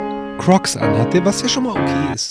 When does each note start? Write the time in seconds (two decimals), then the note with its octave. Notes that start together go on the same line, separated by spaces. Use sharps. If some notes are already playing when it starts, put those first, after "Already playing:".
Already playing: G#3 C#4 G#4
0.81 C#3 G#3 D#4 A#4 C#5
1.76 F2 C#3 F3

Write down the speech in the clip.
Crocs anhatte, was ja schon mal okay ist.